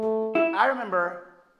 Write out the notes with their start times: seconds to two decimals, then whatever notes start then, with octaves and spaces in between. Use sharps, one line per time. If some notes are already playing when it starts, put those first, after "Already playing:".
Already playing: A3
0.35 E4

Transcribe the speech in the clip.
But I remember